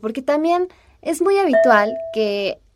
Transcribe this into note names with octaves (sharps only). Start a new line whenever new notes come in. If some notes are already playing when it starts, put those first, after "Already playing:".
E5